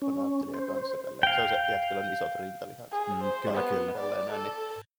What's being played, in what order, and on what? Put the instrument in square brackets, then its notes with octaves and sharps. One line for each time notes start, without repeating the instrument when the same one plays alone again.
[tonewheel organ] C#4
C5
[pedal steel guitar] F5 G5
[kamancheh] G#4
C5
B3
D5
A4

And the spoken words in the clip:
näyttelijä kanssa. Tälleen. Se on se jätkellä on isot rintalihakset. Mm, kyllä, kyllä. Tälleen, näin, niin